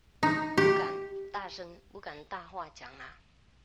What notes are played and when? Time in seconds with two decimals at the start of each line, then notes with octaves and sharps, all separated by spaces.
0.23 D#4
0.58 G4